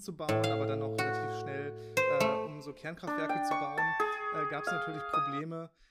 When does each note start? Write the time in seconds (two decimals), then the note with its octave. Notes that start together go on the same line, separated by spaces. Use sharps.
0.29 A2
0.44 F5
0.98 F#4
1.97 C5
2.20 A3
3.07 D4
3.29 G5
3.51 C#6
3.78 A5
4.00 G#4
4.67 F5
5.13 D#6